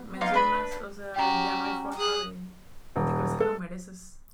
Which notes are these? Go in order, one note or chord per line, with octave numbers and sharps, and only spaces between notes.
A#3 D#4 F4 F5
D4 B4 B5
C#4 F#4 G4 G5 A#5
G#4 D#6 F#6
D#1
A4